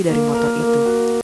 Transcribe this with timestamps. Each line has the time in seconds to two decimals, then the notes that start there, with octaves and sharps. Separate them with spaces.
0.09 A#3
0.34 A#4
0.60 A#3
0.85 F#4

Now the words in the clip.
dari motor itu.